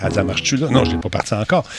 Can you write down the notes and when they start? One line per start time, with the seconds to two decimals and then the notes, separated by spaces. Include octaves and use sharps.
0.03 E2 C#3 E3
0.73 E2 C#3 E3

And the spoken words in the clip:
Elle dit, ça marche-tu là? Non, je l'ai pas parti encore.